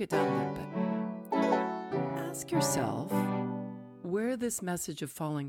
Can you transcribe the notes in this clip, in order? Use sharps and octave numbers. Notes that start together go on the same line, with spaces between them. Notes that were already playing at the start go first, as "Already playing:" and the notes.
D3 G3 C#4 F#4 G4 B4
F#3 A3 E4
F#3 A3 C#4 E4 A4
B4
F#4 A4
C#3 E3 B3 E4 G4
C#3 E3 G3 D4
B2 G3 B3 D4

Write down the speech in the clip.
it down a little bit. Ask yourself where this message of falling